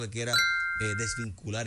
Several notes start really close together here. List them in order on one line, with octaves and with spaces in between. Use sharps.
F6 G6 C7